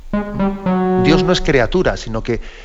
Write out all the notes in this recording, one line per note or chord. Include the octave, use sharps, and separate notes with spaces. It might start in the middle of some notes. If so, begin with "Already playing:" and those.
G#3
G3
F#3